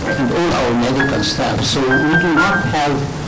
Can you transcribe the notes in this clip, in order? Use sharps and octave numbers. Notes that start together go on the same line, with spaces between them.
G6
G#6
G6
G6
F6
G6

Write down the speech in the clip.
and all our medical staff. So we do not have